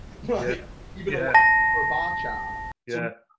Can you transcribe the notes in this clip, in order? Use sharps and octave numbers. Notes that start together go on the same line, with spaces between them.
A5 A#6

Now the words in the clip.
like, yeah. even yeah for a bar chart, yeah,